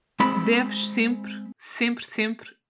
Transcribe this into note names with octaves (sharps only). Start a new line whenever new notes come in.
G#3 C4 B5